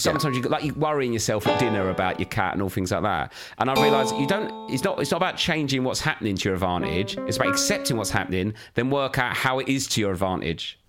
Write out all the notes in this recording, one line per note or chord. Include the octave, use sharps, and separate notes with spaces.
C#6
B3 D4 G#4
A3 C5 G5
G3
C4
C#4